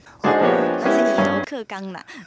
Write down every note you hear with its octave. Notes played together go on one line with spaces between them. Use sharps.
G#3 D4 D#4 F#4 G#4 C5
F3 A#3 B3 D4 G4 C#5
B3 C#4 E4 G4
G2 C#4